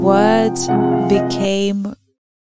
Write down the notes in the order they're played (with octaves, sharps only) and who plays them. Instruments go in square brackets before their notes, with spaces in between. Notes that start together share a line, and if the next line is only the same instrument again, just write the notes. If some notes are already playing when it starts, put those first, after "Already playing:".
Already playing: [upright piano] C3 F3 G#3
F#5
G5
G5
C3 F3 G#3 F#5
F5
D#5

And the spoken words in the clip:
Word became